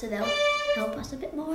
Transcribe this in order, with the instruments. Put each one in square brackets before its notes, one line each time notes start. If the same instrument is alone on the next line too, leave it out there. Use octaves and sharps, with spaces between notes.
[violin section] D5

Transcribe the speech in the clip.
so they'll help us a bit more.